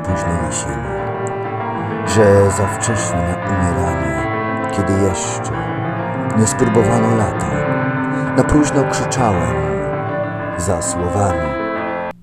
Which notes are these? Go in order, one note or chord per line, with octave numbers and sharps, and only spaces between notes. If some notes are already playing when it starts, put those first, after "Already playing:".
Already playing: E3 D4
G2
F3
A#2
A#2
A#2
G3
A2
G3
G3
A2
A#3
E3
A3
G2
F1
F1
F1
A2
A1
F3
F4
F4
G2
C3
G3
E4
E4
A2
A3
C4
A2
E4
G3
A#3
A#1
A2
E3
A2
F3
A#3
C3
G2
G2
F3
G3
A2
A2
E1
F3
D3
C3
C3
C3
D3
F1
D3
F2
G3
F2
A2
F3
A#1
G3
G3
D3
A2
D4
D4
A1
A1
A1
C4
C4
C4
E4
E4
A3
F2